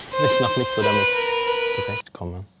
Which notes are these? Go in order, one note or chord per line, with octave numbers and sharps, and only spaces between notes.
C5
B4
A#4
B4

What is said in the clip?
ich noch nicht so damit zurechtkomme.